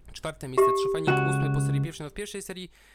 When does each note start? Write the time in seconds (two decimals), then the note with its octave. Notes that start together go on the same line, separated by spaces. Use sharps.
0.58 G4
1.07 C#2 F#4